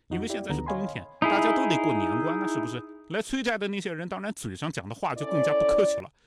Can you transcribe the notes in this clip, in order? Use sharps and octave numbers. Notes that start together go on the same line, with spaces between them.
F2 D#4 F#4
E4 G4 D5
D2 D3 D#3 B3 A#5
C#5 D#5 F5 G#5 B5 C6
D#4 E4 G#4
C#4 E4 A4 D5